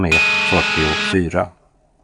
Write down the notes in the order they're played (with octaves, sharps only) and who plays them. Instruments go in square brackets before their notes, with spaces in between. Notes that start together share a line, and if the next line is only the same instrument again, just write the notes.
[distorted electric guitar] G#3 A4 [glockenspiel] D#7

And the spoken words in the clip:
med 44.